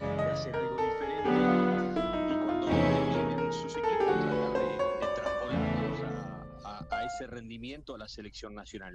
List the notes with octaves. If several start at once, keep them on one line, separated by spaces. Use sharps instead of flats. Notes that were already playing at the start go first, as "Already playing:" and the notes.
Already playing: F#2 C#3 E3 G#3 D5
D#5
A#4
A4
G#4
G#4
D3 F#3 B3 G4
F4
F4
E4
D#4
D#4
F4
E2 C3 E3 A3 C#4 D#4
G#4
A#4
A#4
A#4
A4
G#4
G4
D3 F3 A3 C#4 F#4
B4
C5
C#5
D5
D5
E2 C#3 E3 A3
F5